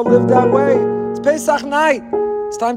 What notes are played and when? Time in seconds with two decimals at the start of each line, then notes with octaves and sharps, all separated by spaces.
0.06 A#2 F#3 A#3 B4
0.29 A#4
0.36 B4
0.43 A#4
0.52 G#4
0.67 A#4
0.75 G#4
2.13 G#4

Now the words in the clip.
lived that way. It's Pesach night. It's time